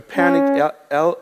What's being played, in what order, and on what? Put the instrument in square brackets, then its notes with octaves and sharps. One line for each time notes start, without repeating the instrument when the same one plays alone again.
[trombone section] C#4